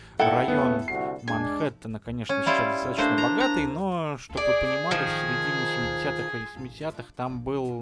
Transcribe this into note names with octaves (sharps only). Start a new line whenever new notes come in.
G2 D#3 A#3 E4 A4 F#5 G5
C#3 A3 B3
C2 D3 F#4 C7
G#3 D4 G#5
C#4
G3 E4 F4
A3 A#3 D4 C5
A#5
A#5
G#4 D5
D#3 F3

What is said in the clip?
район Манхэттена, конечно, сейчас достаточно богатый, но, чтобы вы понимали, в середине 70-х, 80-х там был,